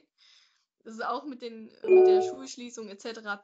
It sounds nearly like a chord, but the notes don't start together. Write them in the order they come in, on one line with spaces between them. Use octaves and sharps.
A4 F#4 D#5 F#5